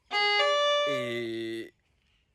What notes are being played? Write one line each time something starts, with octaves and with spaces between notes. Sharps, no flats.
G#4
D5